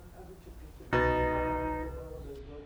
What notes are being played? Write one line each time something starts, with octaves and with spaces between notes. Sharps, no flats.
C2 B2 D#4 B4 A6